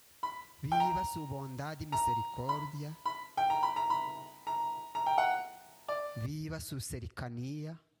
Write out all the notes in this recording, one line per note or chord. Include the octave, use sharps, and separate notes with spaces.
B5
G5
A#5
A#5
B5
B5
G5
A#5
B5
A#5
B5
A#5
A#5
G5
F#5
D5